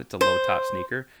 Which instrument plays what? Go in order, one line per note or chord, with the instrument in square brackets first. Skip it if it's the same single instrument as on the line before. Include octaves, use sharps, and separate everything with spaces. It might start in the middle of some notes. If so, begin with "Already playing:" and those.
[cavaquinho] C5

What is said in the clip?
It's a low top sneaker.